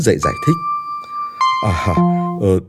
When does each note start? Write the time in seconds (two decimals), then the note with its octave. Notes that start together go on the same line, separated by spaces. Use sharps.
0.23 D6
1.41 C6
1.97 F3